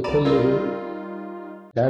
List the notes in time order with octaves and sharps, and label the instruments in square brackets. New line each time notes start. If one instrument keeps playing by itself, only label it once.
[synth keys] C2 D5 [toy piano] A#5 B5
[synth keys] G3 D#4 F4 [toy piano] A#4 D5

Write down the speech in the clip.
كمه لا